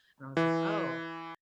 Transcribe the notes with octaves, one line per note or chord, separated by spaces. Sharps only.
E3